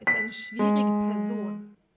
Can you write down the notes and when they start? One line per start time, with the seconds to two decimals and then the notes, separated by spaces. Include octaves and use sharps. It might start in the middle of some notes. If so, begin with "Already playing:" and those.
0.07 B6
0.59 G#3